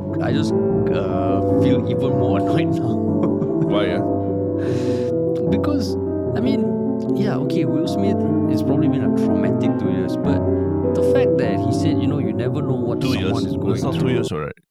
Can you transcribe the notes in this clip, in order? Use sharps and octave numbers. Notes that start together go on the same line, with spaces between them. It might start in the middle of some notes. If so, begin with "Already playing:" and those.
Already playing: G1
E3
A2
G3
B1
F#3
G2
B3
A1
B3
F#3
G2
G2
E3
G2
A3
G1
G3
E3
D#4
G2
B3
F#3
E4
B2
B3
E3
F#4
F#2
C4
G3
D#4
B2
A3
F#3
C4
C3
B3
E3
D#4
G2
A3
D#3
D#4
C3
C4
A3
D#4
B2
C4
F#3
D#4
F#2
G3
D#3
B3
C3
E3
G2
A1
A1
C4
F#3
B2
B2
D#3
F#2
G3
G1
B2
E2
G3